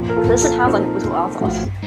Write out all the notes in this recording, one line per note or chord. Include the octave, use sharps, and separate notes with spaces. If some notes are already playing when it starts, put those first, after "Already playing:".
Already playing: A#2 F3
A#4
F4 A4
F4 A4
C4 D#4
A2 F3 F4 F#4